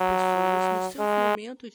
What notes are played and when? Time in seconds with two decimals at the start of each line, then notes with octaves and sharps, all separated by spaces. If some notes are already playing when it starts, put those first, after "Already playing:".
Already playing: F#3
0.99 G#3